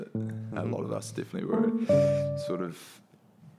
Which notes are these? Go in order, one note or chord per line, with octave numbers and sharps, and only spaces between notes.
A2
A3 A#3
G2 C#3 D5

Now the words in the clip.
it. A lot of us definitely were sort of,